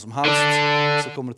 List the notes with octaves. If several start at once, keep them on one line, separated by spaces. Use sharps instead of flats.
D3 D4